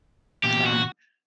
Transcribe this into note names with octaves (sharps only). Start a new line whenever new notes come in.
E2 A#2 G4
F#4